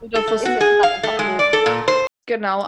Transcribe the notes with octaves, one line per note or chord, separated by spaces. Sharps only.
A4
A3
F#4
G#4
F5
A3
G#3
D5
A4
A#2
C5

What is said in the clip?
Oder versucht, ist jetzt gerade einfach blöd. Genau, ja.